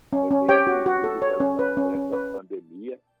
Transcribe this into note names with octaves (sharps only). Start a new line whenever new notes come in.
C#4
C#4
G4 C#5 G5
F#4
F#4
A4
C#5
C#4
B4
C#4
C#4
B4